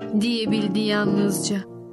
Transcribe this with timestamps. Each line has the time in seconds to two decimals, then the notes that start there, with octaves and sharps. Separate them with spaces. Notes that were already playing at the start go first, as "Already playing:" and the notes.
Already playing: A3 D4 G4
0.46 D#3 G#3 C#4 F4
1.04 D#3 F#3 A#3 C#4 E4